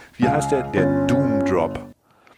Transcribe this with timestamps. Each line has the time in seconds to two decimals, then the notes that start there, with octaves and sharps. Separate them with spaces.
0.22 C#2 F5
0.77 G1 C#4 F4 A6